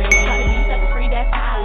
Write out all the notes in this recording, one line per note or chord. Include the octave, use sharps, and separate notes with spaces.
C#7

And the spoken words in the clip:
Try to be free, that's how.